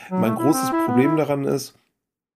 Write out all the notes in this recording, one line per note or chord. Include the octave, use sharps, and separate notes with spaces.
F#3
A3
E4
C4
E4
B3
E4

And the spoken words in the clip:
mein großes Problem daran ist,